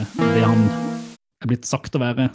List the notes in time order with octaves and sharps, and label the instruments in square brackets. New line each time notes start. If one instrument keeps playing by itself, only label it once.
[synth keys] E3 A#3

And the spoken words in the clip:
det han er blitt sagt å være.